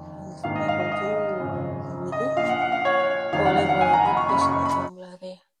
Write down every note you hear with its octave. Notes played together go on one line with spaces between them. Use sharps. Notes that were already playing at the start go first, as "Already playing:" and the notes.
Already playing: F#1 F2 D#3
A#1 G#2 D#3 F5
D#5
F5
D#5
D#5
G#1 F#2 C#3
D#5
A#1 A#2 F5
F#5
F#5
F5
C#5
F#1 F2 D#3 F5
F#5
F5
F#5
G#5
A#5
B5
C#6
F#1 F#2 C#3 B5
C#6
C#6
B5